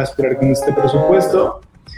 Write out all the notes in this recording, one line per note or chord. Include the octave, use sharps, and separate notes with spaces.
C3
C#3
G#4
C4
D#3
C4
G#2